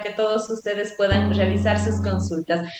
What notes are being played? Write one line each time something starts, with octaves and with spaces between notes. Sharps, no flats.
F#2 G#3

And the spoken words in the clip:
que todos ustedes puedan realizar sus consultas.